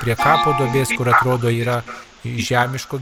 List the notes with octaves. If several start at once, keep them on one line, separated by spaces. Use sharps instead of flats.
F4 G#5 A5 D6